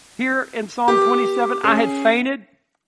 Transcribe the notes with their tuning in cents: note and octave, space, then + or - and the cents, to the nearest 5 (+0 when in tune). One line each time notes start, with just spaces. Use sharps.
A#3 +45 G4 +0
C#4 +0 G#4 +0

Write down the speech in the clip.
here in Psalm 27, I had fainted.